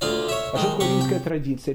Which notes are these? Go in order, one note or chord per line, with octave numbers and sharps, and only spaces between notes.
D2 F4 D5
C#5 E5
D#3 G#3
C3 G4 C#6
G5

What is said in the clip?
А что такое римская традиция?